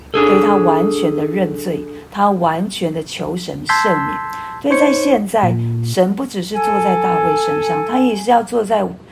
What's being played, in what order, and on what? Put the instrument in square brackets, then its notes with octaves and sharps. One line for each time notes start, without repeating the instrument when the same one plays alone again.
[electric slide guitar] D4 G#4 A4
[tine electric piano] A5 C6 E6 G6 G#6 B6
D#4 C5 C#5 C#7
A#2
[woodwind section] A4 G#5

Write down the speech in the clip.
对，他完全的认罪，他完全的求神赦免。所以在现在，神不只是坐在大卫身上，他也是要坐在